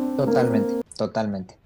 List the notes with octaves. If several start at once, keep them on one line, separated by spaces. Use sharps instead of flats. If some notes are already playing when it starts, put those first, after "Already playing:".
Already playing: C4 D4
A#3
C4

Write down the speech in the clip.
Totalmente, totalmente.